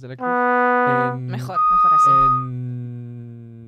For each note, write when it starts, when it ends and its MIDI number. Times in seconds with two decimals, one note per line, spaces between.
0.21 1.12 59
1.56 2.44 87